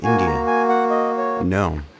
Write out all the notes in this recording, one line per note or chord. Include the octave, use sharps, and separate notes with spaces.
A#3 F#4 G#5
G#5
A#5
G#5
F#5
D#5
C#5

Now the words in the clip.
India? No,